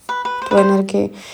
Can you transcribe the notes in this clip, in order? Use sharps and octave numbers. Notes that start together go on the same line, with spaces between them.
B4
B4
C5
B4
C5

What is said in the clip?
tu energii.